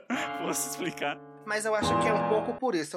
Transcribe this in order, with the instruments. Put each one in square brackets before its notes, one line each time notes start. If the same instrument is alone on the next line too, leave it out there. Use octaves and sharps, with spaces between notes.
[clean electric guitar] D3 C#4 F5
[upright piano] E2 C6 [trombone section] A#2 G#3